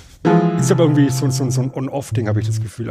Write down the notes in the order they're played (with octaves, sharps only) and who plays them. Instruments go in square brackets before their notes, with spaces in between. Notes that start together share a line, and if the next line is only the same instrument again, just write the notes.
[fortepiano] E3 F3 G#3
[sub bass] C3
A2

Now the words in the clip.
ist aber irgendwie so, so, so ein On-Off-Ding, habe ich das Gefühl.